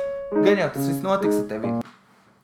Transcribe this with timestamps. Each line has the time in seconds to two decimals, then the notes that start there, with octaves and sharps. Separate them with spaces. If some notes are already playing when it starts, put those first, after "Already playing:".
Already playing: C#5
0.32 G#3 D#4
0.75 C#3
1.21 G#3 D#4
1.64 A#2